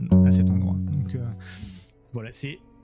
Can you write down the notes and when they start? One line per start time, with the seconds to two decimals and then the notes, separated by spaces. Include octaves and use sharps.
0.12 F#2